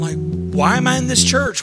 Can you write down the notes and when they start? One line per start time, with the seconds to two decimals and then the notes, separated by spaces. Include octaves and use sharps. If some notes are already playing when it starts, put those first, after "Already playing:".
Already playing: D#3 F#4
0.12 F2
0.33 F2
0.54 F#3
0.75 D#3
0.96 F2
1.17 F2